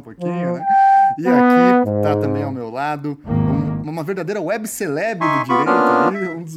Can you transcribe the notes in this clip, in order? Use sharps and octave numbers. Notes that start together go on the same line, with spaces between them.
F3
G5
B3
G#2
G#1 E2 D#3 A#3
D#4 E5 G#5 C6 C#6
B3 F4 B5 C#6
A#3 B3 C#4 D4 F4 F6
E5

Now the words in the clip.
pouquinho, né? E aqui tá também ao meu lado um, uma verdadeira web celeb do direito aí, um dos